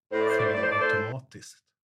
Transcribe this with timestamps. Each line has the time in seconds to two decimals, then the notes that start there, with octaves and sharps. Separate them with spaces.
0.11 A2 C5
0.20 D5
0.29 C5
0.37 D5
0.45 C5
0.54 A2 D5
0.62 C5
0.70 D5
0.78 A4 C5